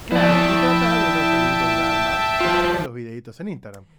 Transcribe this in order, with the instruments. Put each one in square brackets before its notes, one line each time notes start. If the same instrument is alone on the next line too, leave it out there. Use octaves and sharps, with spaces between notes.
[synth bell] F3 [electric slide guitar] E4 D5 [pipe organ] E5 G5 A5
[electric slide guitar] E3 F4